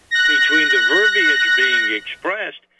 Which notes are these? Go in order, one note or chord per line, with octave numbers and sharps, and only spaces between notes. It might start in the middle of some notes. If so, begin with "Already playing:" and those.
F#6 A#6